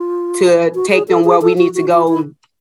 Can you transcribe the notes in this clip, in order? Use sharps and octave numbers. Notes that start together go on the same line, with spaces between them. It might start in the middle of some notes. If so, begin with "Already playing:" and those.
Already playing: F4
F#4
G#4
A4
G#4
A4
F#4
F#4
F4
E4